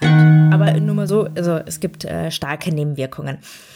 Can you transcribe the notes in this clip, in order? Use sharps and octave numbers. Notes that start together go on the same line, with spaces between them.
D#3 F#5 C#6